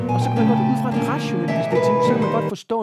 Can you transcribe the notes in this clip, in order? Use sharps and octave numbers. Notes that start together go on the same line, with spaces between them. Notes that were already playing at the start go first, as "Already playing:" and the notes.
Already playing: A#2 F#3 B3
G#5
G5
C#3 F3 A3 C#4
D3 F3 A#3 C#4
C3 E3 G#3 E5
A#4
B4
D#3 G3 A#3 B4
C5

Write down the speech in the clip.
Og så kan man godt ud fra et rationelt perspektiv, så kan man godt forstå